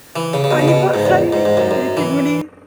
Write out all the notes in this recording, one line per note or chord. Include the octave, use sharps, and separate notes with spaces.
E3
C#3
C#3
B2
C#3
B2
G#2
E2
G#2
G#2
F#2
F#2
E3